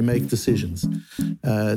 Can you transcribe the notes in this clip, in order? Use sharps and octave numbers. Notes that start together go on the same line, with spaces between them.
C#3 G#3 C#4
C#3 G#3 C#4
E3 G#3 C#4
E3 G#3 C#4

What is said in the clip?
make decisions. Uh,